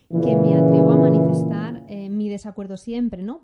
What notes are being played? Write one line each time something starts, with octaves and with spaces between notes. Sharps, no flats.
A#2 C#3 E3